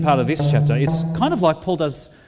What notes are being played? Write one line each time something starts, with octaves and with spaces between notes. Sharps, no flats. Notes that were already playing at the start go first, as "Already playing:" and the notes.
Already playing: E3
D3
E3